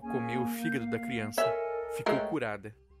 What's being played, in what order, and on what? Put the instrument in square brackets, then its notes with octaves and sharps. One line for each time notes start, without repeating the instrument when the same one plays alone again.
[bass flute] A#3 [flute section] C#4 G#4 G#5
[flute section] G6
F5
[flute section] A4 D#5 G#5 [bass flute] A#4 [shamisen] C#5 E5
[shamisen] G#3 A3 A#4 [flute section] C#5 F#5 G5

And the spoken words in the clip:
comeu o fígado da criança, ficou curada,